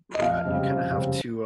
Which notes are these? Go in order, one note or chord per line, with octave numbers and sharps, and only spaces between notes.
D#5
F2 F5
C#3 G3 C4
F2
C#3 G3 C4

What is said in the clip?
you you kind of have to.